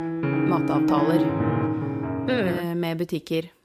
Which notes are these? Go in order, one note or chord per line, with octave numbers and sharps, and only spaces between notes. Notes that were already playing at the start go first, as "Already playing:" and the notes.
Already playing: E3
C#3
D#3
D#3
F#3
E3
D#3
C#3
G#2
A#2
C#3
D#3
C#3
F#2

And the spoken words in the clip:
matavtaler Mm. eh, med butikker.